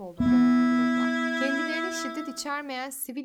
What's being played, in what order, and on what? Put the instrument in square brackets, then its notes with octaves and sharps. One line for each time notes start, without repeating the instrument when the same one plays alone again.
[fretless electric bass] B3 [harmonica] E4